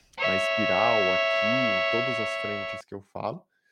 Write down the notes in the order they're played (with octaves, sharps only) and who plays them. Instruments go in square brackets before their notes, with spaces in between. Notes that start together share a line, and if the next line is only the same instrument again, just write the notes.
[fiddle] C#5 E5